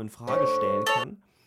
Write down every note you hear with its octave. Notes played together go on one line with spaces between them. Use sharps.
D3 A3 C#4 C5 C#6
A4 C#5